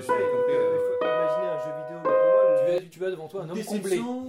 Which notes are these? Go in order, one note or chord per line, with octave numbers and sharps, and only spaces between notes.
B4
D#5 F#5
C5 D#5